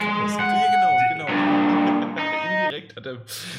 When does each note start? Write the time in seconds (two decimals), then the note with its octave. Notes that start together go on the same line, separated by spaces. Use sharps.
0.01 G#3
0.40 F#5
1.29 G2 A#2
2.19 D#4